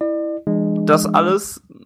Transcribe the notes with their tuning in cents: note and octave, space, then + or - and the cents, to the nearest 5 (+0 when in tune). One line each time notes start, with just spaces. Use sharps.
E4 +0 D5 +40
E3 +35 G#3 -10 D4 +40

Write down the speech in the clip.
das alles